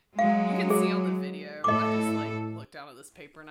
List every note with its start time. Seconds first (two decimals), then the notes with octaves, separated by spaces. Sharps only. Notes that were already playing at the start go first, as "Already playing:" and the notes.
0.19 F#3 G#3 F5
0.70 G#4
1.64 A2 A4 D#5 D6